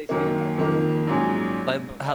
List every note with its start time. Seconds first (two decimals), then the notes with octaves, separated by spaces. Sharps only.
0.09 F#2 D#3 F#3 A#3
0.58 F2 D#3 A#3
1.07 A#1 G#2 F#3 C#4 G#4